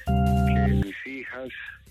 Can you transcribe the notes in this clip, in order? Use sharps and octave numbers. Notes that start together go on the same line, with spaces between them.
D2 C3 G3 F5